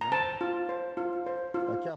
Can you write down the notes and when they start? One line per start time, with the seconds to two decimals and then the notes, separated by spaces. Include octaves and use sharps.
0.01 A#5
0.12 C5 A5
0.41 F4
0.69 C5
0.97 F4
1.26 C5
1.54 F4